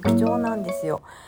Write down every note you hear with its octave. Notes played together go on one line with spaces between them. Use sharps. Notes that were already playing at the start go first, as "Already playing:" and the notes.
G#2 F#3 A#3 E4 C#5
D#5
E5
C#5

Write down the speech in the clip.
貴重なんですよ。